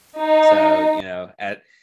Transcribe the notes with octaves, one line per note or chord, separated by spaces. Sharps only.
D#4